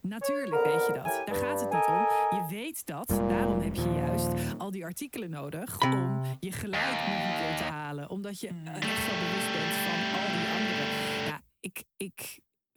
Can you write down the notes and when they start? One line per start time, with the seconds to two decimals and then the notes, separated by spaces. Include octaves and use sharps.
0.22 C#5
0.53 F2 D3 B3 A#4
1.05 A2 E4 G4 A#4 G#5
1.30 G2
1.72 A4 A#4 D#5 G#5
3.10 F1 A#2 G3 G#3
3.78 D#2 A#2 F3
5.82 C3 B5
6.74 D#2
8.83 G3 A3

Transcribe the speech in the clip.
Natuurlijk weet je dat. Daar gaat het niet om. Je weet dat. Daarom heb je juist al die artikelen nodig om je gelijk nog een keer te halen. Omdat je Mm. eh, echt wel bewust bent van al die anderen. Ja, ik, ik